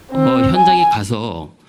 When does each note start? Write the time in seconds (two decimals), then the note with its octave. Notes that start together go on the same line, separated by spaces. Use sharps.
0.11 C4
0.57 G#5